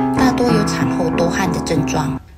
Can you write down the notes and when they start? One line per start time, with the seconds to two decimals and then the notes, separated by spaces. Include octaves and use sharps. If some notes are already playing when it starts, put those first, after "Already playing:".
Already playing: C3 G#4
0.17 D2
0.48 E3
0.82 C3
1.13 D2
1.46 D2
1.77 C3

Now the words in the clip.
大多有产后多汗的症状，